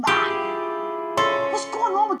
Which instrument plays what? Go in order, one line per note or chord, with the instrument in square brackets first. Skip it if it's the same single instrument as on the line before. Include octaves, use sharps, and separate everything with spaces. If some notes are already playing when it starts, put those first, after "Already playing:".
[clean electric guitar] E4 F4 G#4 [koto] G4
[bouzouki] C#4 [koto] A4 [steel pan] C6